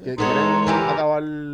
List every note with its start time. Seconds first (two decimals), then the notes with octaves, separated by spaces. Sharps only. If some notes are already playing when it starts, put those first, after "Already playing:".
0.18 G#3 B3 D#4 A4 C#5 A#5 C6
0.67 E3 E4 G4 A#4 G#5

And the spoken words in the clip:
que- quieren acabar